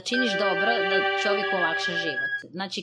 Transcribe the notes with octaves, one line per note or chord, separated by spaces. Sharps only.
G4 D5 G6
G#6